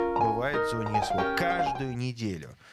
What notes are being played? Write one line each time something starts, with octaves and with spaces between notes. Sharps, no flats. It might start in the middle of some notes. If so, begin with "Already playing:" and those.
Already playing: C#4 F4 A#4
A#5
G#5
D#4 A#4
A#5
G#5
G5
F5
C#4 G4 A#4 G5
G5
F5
G#5
G5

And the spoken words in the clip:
бывает в зоне СВО. Каждую неделю.